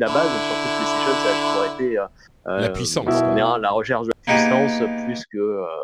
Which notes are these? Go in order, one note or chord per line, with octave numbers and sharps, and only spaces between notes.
D3 E4
B2 E4
A#3 B3 D#4 G4 G#4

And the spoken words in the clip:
la base. Surtout que PlayStation, ça a toujours été euh, la puissance. En général, la recherche de la puissance plus que euh,